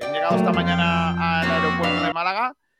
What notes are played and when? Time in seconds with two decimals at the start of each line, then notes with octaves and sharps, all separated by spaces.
0.01 D5 G5
0.30 F#3 A3 A#3
0.53 F2 F4
0.66 G5
1.42 A#3 C4 C#4 F#4
1.83 F#3 D4 B4 F5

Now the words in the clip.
Han llegado esta mañana al aeropuerto de Málaga